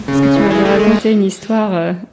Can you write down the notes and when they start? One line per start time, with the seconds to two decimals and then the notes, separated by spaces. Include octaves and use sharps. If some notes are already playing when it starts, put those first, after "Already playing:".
0.08 C#3
0.23 C#3
0.36 E3
0.51 G#3
0.65 A3
0.79 G#3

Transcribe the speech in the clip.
Parce que tu m'avais raconté une histoire euh,